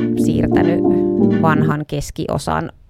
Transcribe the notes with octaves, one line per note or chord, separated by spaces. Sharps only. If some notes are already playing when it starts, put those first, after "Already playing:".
Already playing: A#2 A3 D4 F4
A#2 A3 D4 F4
G3 D4 F4
G3 D4 F4
A2 G3 A#3 D#4 G4
A2 G3 A#3 D#4 G4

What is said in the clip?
siirtänyt vanhan keskiosan